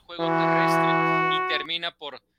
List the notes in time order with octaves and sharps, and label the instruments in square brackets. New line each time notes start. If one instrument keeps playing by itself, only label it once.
[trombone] E3 [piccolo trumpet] F#4